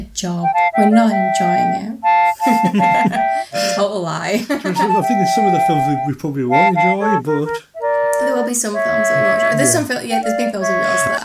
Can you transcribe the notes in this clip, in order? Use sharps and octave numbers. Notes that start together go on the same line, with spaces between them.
G5
F5 A5
E5 G5
D5 F5
E5 G5
F5 A5
F5 A5
F5 A5
E5 G5
D5 F5
A#5
A5
E5 G5
F5 A5
F5 A5
A4 C#5
A#4
A#4
E5
A#4 D5
C#5 E5
G5
D5 F5
C#5 E5